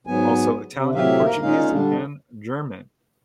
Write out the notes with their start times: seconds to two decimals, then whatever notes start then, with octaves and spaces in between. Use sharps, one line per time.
0.07 G#2 F#3 B3 G#5
0.74 C3
0.95 A2 C3 F#3 G4 E5 F5
1.24 A#3 A#4
1.42 A#2 G#3 C#4 D#4 F5
1.72 D3 G3 D4